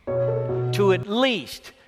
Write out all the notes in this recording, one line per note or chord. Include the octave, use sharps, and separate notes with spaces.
B2 C#5
A4
B2 F#4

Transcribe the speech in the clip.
To at least